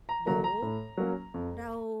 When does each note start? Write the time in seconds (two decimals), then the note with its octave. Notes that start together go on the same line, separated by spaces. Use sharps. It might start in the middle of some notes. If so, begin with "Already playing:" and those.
0.09 A#5
0.26 D3 F#3 A#3 A#5
0.44 A#5
0.62 A2
0.97 F#3 A#3 C#4
1.34 F2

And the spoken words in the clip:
เดี๋ยวเรา